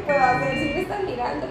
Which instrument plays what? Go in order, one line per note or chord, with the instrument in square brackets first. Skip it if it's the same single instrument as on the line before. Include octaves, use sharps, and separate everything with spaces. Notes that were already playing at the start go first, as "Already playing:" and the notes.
[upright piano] F3 [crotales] A#6 D7
[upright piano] D3
[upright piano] A#3 [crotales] D7 F7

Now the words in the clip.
puedo hacer si me están mirando?